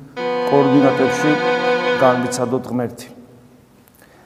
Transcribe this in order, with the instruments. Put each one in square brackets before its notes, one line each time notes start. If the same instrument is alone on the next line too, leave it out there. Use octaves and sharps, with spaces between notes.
[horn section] F3 B3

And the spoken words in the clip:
კოორდინატებში განვიცადოთ ღმერთი.